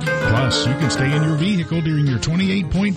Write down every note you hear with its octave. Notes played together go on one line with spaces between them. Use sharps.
F3 C5
A#3 D4 B4
F3 A#4
A#3 D4 A4
A#2 G#4
F3 A3 D4 G#4
A#2 G4
F3 A3 D4 G#4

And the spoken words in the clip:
Plus, you can stay in your vehicle during your 28-point